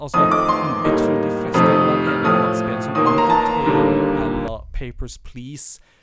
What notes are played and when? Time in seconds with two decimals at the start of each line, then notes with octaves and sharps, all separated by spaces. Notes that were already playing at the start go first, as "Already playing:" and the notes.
0.14 F2 D#3 A3 D#4 D#6
0.31 D6
0.49 C6
0.84 A2 G3 A#3 D#4
1.54 F2 C3 D#3 A3 D#6
1.72 D#6
2.07 F6
2.24 A2 F3 A3 D#6
2.95 D#2 D#3 A#3 D#6
3.06 C6
3.18 A#5
3.30 A5
3.65 D#2 D3 G3 A#3